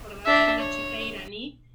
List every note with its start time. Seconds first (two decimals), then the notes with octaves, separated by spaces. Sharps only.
0.25 D4 E5
0.59 C#5